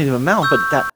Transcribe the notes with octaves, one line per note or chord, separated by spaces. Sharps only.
C#6 E6 G6